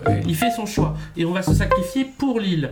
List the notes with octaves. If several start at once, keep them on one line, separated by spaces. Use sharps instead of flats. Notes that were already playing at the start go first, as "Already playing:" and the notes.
G#1 G#2 D#3 F5
F5
G#1 G#2 D#3
G1 G2 D#3
C5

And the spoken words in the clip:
ouais. Il fait son choix. Et on va se sacrifier pour l'île.